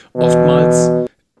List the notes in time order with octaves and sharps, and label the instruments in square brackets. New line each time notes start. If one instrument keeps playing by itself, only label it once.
[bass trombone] B2 [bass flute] E3